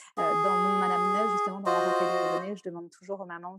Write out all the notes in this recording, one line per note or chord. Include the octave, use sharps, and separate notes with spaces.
G#4
F4 F#4 C5 D#5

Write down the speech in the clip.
Euh, dans mon anamnèse, justement, dans mon recueil de données, je demande toujours aux mamans